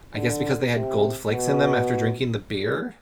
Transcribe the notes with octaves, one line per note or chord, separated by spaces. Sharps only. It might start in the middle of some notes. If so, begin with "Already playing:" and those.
D3
C3
B2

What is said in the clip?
I guess because they had gold flakes in them after drinking the beer.